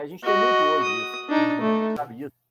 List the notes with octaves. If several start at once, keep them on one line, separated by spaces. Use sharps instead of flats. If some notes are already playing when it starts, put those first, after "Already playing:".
F#4 D#5
D#6
D4 D#4
A3